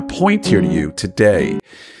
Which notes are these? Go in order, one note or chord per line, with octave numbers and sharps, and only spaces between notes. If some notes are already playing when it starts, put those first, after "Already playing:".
Already playing: C#4
E2 D3 F#3
B3
D3 G3 A3